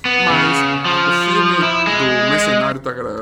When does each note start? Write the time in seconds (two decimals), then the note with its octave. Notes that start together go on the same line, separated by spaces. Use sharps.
0.05 B3
0.30 C#3
0.86 F3
1.62 E4
1.87 G#3